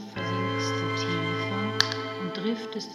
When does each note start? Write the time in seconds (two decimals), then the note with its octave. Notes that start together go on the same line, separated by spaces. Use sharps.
0.16 A2 A3 C#4 C5 C6